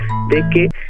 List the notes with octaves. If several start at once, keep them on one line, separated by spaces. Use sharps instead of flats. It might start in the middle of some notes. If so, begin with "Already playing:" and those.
Already playing: A2
A3 B5
E3